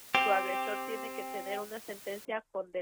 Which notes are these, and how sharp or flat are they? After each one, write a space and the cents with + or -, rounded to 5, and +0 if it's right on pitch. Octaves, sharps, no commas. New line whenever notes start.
C4 +0 G4 +10